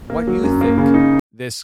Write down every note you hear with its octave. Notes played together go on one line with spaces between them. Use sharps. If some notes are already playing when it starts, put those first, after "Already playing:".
A#3
F#3
F#2
A#3
C#3
D#4